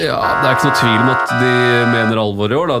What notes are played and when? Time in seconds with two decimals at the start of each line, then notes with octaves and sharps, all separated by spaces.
0.22 F4 G#4 A#4 C#5 E5 F#5
1.28 D5 E5 F#5 G5 B5 D#6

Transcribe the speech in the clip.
Ja, Det er ikke noe tvil om at de mener alvor i år.